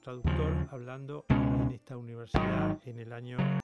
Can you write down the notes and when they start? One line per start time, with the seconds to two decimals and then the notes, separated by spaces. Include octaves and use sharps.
0.24 D#2 C#3 F3
1.30 C#2 B2 G#3 C#4
2.34 G#1 F#2 D#3 F#3
3.38 C#3 F#3